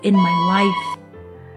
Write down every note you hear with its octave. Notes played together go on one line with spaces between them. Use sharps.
B5 C#6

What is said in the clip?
in my life.